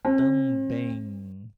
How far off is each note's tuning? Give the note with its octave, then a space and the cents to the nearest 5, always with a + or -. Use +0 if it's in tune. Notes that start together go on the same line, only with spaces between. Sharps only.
C4 +45